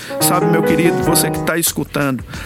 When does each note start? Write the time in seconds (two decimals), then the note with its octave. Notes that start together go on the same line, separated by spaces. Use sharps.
0.10 C#4
0.20 D#3 D#4
0.41 G#3 G#4
0.63 B3 B4
0.85 F#3 F#4
1.06 D#3 D#4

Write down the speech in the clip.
Sabe, meu querido, você que está escutando,